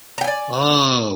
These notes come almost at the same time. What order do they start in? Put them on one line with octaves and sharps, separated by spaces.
A#5 G5 G#5 D5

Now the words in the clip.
啊！